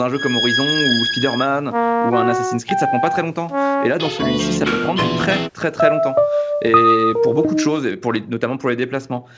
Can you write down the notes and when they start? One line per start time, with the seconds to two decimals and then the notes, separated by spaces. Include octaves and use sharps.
0.17 G#6
1.73 A#3
2.12 F#4
2.70 G5
3.51 C#4
4.01 F#4 G#4 A4 F5
4.20 D2 B4 E5 C#6
4.40 F3
4.67 B2 F3 A#4
4.98 A#1 B2 D3 E3 F4 C6
5.30 C4 G#4 E5
5.80 E5
6.17 D5
6.74 D#6
7.15 A#4
7.45 D#4